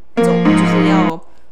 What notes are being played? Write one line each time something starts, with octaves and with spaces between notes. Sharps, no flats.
F3 A#3
G#2